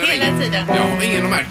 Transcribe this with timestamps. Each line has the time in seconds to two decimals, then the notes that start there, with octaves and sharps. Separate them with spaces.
0.22 B2 E3
0.68 F#3 G3 B3 F#4
1.13 B2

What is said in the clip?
Hela ringen? tiden. Ja, ingen har märkt